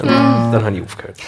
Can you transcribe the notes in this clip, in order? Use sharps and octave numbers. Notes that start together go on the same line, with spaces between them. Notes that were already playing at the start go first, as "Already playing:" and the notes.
A#2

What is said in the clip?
Und mm. dann habe ich aufgehört.